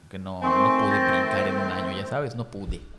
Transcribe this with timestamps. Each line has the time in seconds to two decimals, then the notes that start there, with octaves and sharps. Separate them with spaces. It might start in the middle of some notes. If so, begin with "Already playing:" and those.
0.42 D#3 A3 C4 G#5 C6 C#6
0.91 G6 A6 A#6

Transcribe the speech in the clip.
Que no, no pude brincar en un año, ya sabes, no pude.